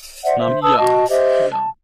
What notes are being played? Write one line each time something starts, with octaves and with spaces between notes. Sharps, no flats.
C5 D5 E5 F#5
C5 E5
B4 A5 D#6 E6
F#4 D#5 A5
G4 C5 D#5 E5
A5